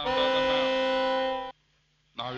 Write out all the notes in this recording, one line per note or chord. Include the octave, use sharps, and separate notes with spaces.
C4 B4